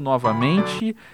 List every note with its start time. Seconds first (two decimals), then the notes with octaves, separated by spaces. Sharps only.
0.24 D2 B5
0.41 C#6
0.57 D3 F#3 D5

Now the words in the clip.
novamente